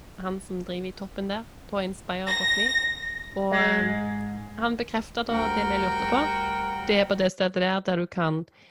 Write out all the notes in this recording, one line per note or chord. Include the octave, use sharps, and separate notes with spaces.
A#6
G#3
G#2
D2 G3 F#4 A#4 G5